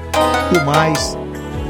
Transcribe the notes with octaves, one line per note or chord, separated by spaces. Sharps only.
G#3 C4 D#4 G5
F#5
F5
C3 E3 G#3 D#5
D5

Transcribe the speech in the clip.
E o mais